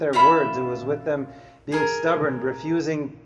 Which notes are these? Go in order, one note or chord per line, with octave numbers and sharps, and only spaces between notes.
C#4 F4 E5 B5
G#4 A#4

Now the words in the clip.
their words. It was with them being stubborn, refusing